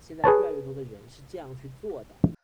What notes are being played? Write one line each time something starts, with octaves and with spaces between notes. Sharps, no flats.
G#4 B4 C#5 A5